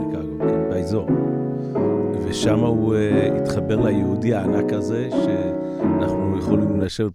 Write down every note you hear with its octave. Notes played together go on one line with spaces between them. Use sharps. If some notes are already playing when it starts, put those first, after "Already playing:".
Already playing: D#3 A3 E4
E3 A3 C#4 F#4 A4
C#3 E3 B3 F#4
G#2 F#3 B3 E4 G#4
E2 D#3 G#3
C#3 E3 G#3 C#4 F#4
B2 A3 D#4 F#4
F#3 B3 D#4 G#4
D#3 F#3 C#4 E4
F#2 D#3 F#3 A3 E4
E2 D#3 G#3 C#4